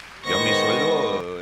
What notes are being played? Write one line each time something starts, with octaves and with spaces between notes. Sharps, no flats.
D#3 G#3 B3 C5 C#6 A#6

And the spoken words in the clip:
yo mi sueldo